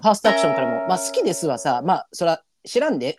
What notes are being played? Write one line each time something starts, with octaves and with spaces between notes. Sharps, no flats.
C#4 A#4 E5 A#5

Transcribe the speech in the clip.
ファーストアクションからも。まあ好きですはさまあそら知らんで。